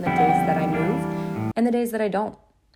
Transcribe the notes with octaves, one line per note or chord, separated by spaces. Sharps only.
F2 D3 G3 B3 E4 G5
F#5
G5
E3 G3 A#3 D4
A2